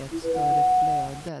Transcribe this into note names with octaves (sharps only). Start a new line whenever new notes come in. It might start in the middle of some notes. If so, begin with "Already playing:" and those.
E4
B4
F#5